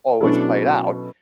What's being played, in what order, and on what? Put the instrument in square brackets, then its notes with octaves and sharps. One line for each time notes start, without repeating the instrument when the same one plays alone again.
[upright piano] B2 F#3 C#4 E4 A4 [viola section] D4